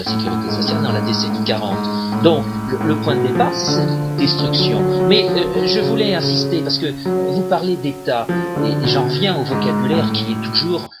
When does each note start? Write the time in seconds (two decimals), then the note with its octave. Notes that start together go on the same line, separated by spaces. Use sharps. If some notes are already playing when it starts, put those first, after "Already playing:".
0.06 A2
0.27 A2
0.48 G#2
0.68 A2
0.89 G#2
1.30 A2
1.71 G#2
2.12 A2
2.81 A2
3.08 B2
3.35 F3
3.67 D3
3.76 F3
4.18 F3
4.39 D3
4.59 F#3
4.79 F#3
5.00 F#3
5.28 F3
5.55 F#3
5.82 C#3
6.23 C#3
7.05 F#3
8.29 F3
8.56 D3
8.84 B2
9.52 G#2
9.92 A2